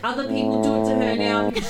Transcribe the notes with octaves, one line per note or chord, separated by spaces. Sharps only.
A2
G#2